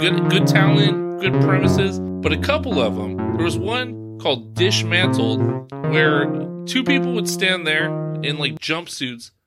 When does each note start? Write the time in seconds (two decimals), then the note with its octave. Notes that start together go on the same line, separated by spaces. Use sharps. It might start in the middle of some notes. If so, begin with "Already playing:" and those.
Already playing: D#3
0.10 F3
0.25 D#3
0.40 C#3
0.56 D#3
0.66 C#3
0.72 D#3
0.87 F3
1.26 C3
1.33 C#3
1.43 D#3
1.48 C#3
1.64 F#2
1.79 F#2
2.25 F2
2.71 F#2
3.18 A2
3.29 A#2
3.40 A2
4.57 A2
5.03 C3
5.40 A#2
5.49 C3
5.72 C#3
5.84 D#3
5.95 F3
6.05 D#3
6.16 F3
6.87 F3
7.80 D#3